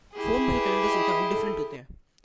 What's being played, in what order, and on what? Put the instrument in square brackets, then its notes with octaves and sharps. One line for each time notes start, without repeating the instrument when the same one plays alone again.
[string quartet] E4 G4 G#4
[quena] B4
D#5
A4